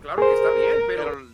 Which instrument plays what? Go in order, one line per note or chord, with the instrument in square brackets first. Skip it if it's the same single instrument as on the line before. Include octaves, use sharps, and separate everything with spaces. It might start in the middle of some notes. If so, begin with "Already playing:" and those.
[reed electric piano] G#4 C5 [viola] A#4